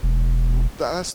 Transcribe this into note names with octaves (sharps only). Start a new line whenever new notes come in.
E1